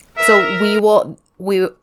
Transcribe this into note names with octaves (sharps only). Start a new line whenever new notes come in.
A#4 E5